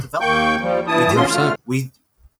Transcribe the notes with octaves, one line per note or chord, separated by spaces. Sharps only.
D#2 A#3 G5 C#6 G6
F3 G3
G2 E3 E4 A5 D#6
B2 D3 C#4 F4 C6
D3 A3 F4 F6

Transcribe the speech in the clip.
development. We do. We